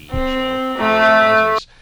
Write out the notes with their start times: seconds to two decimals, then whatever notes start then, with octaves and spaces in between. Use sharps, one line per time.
0.11 C4
0.77 A3